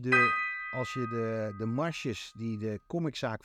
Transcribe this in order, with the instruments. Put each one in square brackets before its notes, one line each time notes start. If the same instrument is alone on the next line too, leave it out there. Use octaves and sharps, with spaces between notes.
[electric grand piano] D#6 G6 B6 D#7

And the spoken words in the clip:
de, als je de, de marges die de comiczaak